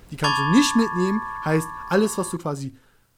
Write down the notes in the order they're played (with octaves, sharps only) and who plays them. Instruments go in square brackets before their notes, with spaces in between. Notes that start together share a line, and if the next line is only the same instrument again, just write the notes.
[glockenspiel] A5 B5 C#6 D6 G#6 A6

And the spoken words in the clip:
Die kannst du nicht mitnehmen. Heißt, alles, was du quasi